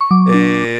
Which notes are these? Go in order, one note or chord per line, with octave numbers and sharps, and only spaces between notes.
C#6
F#3 D6
D4